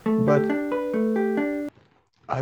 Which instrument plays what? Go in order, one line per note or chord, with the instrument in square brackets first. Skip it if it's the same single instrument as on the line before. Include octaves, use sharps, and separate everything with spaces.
[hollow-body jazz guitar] A3
G4
D4
B4
A3
G4
D4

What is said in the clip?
But I